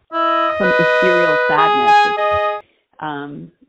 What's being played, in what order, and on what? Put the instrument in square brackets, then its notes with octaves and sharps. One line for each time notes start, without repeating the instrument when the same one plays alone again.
[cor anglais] E4 [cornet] D#5
[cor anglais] B4
G#4
[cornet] G#5
[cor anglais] G#4 [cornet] D#5